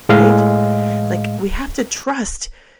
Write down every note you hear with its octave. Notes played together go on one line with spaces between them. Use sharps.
A2 G#3 D#5 F5